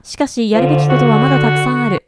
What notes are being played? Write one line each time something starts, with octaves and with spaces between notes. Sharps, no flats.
D3 F3
F#4